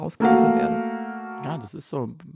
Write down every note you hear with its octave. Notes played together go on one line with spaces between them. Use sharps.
A3 A#3 F#4 F5